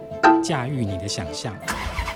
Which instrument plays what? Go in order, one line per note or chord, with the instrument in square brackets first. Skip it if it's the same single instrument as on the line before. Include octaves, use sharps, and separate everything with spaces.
[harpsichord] E4 F4 A4 G5 A5 D#6